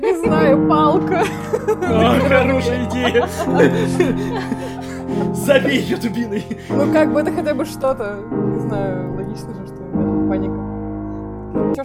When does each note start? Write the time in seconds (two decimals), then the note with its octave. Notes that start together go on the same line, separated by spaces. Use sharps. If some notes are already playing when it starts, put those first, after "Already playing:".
0.24 A#1 G#2 D#3 A#3
1.86 F2 C3 G#3
3.46 C3 F3 C4
5.08 C3 F3 G#3
6.70 A#2 G#3 D#4
8.31 C3 D#3 G#3
9.93 G#1 G#2 D#3
11.54 D#3 G#3 C4 D#4 A#4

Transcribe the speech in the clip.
Не знаю, палка. А, хорошая идея. Забей ее дубиной. Ну, как бы это хотя бы что-то. Не знаю, логично же, что у меня там паника. Ну, Ничего,